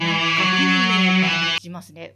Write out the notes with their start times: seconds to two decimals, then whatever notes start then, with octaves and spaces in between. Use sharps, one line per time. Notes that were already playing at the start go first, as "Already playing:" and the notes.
Already playing: E3
0.38 F#3
1.22 E3